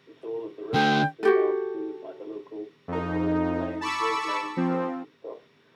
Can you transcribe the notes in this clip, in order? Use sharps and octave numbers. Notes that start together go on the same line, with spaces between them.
D3 A3 G5
F#4 G4 A4
F2 D#4
A5 B5 C#6 D6 E6
F3 C4